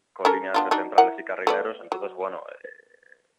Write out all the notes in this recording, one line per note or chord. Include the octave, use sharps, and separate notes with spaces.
C#4 A4 A#4
B3 D4 F4
F#3 D4 D#4
E4 A#4 F#5
A3 B3 D5
F#3